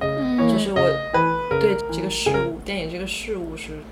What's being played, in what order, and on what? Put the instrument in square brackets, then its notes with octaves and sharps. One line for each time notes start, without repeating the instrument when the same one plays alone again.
[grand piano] C#3 D#5
E3 C#5
C#3 D#5
E3 B4
C#3 A#4
E3
C#3 G#4
A#4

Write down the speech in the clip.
嗯，就是我对这个事物，电影这个事物是